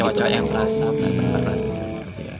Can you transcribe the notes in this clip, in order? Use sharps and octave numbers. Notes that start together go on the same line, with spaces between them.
G#3
C#2
A3
D3
B2
C#2
A3
A2